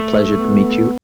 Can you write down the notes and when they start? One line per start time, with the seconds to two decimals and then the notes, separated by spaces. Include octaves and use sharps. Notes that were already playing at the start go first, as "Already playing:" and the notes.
Already playing: A3
0.39 B3